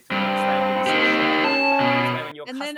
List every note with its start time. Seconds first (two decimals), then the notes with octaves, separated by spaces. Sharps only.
0.11 G2 C4
0.87 D#4 G4
1.44 C#4 A5
1.80 B2